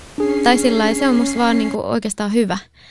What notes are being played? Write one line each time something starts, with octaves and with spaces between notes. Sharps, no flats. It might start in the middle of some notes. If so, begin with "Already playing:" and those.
C#4 D4 G#4 C7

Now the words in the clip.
Tai sillä se on musta vaan niin kuin, oikeastaan hyvä.